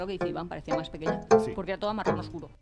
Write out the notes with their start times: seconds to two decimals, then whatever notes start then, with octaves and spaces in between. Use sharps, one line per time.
0.21 F3
0.71 C4 E4
1.06 E3 G#3 B3
1.31 A3 G4 A4 C5 F5 G5
2.06 G#2 D#3 F#3 A#5